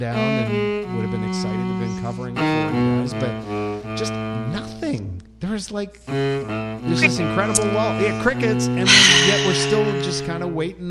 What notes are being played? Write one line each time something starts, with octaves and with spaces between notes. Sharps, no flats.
A3
G#3
F#3
D#3
B2
A2
G#2
A2
C#3
A2
B2
A2
B2
C#3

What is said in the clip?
down and would have been excited to have been covering it for you guys, but just nothing. There's like there's this incredible lull. Yeah, crickets, and yet we're still just kind of waiting